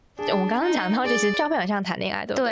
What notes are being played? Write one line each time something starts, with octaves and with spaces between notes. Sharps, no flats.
D4 G#4
D#4
G#4 D5